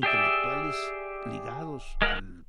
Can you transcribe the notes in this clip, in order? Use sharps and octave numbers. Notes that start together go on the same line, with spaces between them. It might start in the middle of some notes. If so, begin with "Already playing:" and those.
G4 G#4 D5 E5
G#3 A#4 F5 F#5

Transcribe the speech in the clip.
intelectuales ligados al